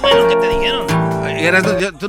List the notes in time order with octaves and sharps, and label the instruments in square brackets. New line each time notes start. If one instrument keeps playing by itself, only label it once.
[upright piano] C#5
[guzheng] F3 A3 C#4 G4 [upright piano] A#4
[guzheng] A2 E3 G3
[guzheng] F3 [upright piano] C#5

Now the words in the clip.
güey, lo que te dijeron. Tú